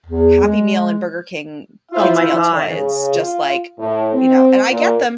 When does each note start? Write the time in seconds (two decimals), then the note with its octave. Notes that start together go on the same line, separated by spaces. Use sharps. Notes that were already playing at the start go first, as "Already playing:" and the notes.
0.06 E2
0.43 G#3
1.92 E4 F4 C5 E5
2.68 C#3
3.15 F4
3.79 A2
4.13 C4
4.69 A#2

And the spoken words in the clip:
Happy Meal and Burger King Oh kids my meal God. toys. Just like you know, and I get them